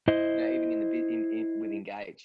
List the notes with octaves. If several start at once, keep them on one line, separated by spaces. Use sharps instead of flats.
E4 C5 D#5